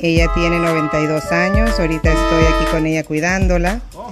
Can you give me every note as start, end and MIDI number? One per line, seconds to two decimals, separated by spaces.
0.23 1.48 68
0.23 1.48 76
0.23 0.99 84
0.23 0.99 87
1.24 1.77 74
1.68 2.00 64
1.68 2.00 69
2.08 2.70 64
2.08 2.82 69
2.08 2.82 75